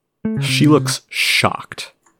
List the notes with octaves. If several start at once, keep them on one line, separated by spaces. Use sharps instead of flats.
A3
C#3
C3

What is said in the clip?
She looks shocked